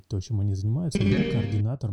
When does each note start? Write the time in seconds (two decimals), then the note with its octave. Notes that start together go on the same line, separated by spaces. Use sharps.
0.95 G3
1.00 F#3
1.06 G3
1.11 C#3
1.17 A#3